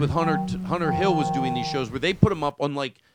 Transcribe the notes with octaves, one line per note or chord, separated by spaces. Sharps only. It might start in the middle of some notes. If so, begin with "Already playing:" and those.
D#3 F#3
D#3 F3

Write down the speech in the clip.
with Hunter. Hunter Hill was doing these shows where they put them up on like